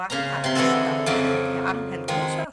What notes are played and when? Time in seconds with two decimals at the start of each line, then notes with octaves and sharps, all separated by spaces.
0.10 C#3 A#3 C5 A#5
0.44 C3 C6
0.55 D3 E3 G#3 D#4 F#4 A4
1.06 F2 C#3 F#3 D5 A5
2.08 D#3 F3 G#3